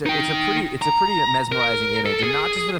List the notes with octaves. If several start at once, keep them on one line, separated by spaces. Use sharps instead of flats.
D#4 G5
A#5
A#4
A4
G#4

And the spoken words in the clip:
a it's a pretty it's a pretty mesmerizing image, and not just for the